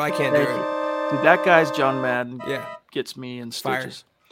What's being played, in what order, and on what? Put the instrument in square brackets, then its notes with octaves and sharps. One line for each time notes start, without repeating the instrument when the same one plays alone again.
[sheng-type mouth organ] D#4 C5 A5 [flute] D5
[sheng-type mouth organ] D#5 E5 B5